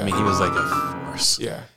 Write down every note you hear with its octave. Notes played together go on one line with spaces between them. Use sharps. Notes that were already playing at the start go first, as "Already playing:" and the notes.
F#1 F2 C3 C#6 D#6
C#6 D#6
D6 E6
D#6 F6
D6 E6